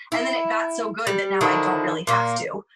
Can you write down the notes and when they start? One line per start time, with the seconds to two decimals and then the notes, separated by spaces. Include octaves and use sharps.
0.12 E4
1.07 G3
1.41 D3 D#3 F3 E4
2.07 A#2 A#3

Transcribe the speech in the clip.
And then it got so good that now I don't really have to.